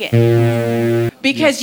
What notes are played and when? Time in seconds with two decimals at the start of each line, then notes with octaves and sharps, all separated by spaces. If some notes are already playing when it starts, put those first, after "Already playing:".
0.12 A#2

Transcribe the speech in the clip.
it. Mm-hmm. Because